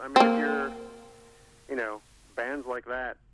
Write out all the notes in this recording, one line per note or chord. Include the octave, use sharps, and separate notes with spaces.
C4
A#3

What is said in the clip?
I mean if you're, you know, bands like that